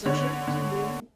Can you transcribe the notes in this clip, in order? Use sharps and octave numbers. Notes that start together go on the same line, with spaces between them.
D3 C#5
D3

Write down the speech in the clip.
saks skyld. Det skal bli en